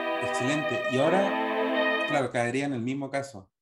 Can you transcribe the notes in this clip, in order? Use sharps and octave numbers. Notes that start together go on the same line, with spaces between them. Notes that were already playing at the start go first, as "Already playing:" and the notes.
Already playing: B3 E4 G4 D#5
A3 C4 E4 A4
D#5